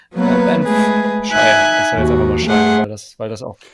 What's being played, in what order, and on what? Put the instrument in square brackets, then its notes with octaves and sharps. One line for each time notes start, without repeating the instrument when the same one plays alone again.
[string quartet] F#3 A#3 B3 B4 C#5
G#3 A3 G#4 B4
D#4 E5 G#5 F#6 G#6
D#2 F#4
A3 G#4 F#5 C6